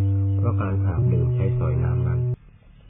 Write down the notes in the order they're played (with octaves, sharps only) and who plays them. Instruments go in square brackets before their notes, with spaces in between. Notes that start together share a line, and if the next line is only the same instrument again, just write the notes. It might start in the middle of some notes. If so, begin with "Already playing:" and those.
Already playing: [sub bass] G2
A#2
B2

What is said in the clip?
เพราะการอาบดื่มใช้สอยน้ำนั้น